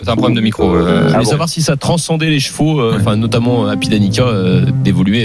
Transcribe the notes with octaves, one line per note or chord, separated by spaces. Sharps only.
F#2
C3 A3 C4 D#4 E4
G3
D#2 E4 G#4 A#4 D6
E3 A#3 G#4 F#6
A1
C4
A1
C3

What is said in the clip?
T'as un problème de micro. euh, Je voulais savoir si ça transcendait les chevaux, euh, enfin notamment Danica, euh, d'évoluer